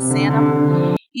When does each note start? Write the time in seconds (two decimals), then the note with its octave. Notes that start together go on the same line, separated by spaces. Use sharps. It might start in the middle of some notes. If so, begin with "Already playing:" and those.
Already playing: C3
0.10 D3
0.30 D3
0.51 D3
0.70 F3